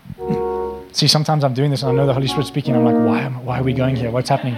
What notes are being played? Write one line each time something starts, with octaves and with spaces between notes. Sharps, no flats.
C#2 C#3 F#4 A#4
A#1 A#2 F#4 A#4
C#4 F#4
A#3 D#4
D#2 C#3